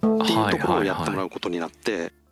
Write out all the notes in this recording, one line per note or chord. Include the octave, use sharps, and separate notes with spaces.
A3